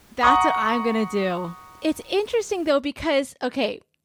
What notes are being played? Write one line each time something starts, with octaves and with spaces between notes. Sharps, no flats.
F#5 A#5 C#6 D#6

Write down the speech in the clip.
that's what I'm going to do. It's interesting though because okay,